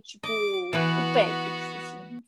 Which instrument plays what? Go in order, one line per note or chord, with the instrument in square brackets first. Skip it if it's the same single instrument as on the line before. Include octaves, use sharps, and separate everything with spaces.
[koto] D#5 [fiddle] D6
[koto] E3 E4 B4 [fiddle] B3 F#4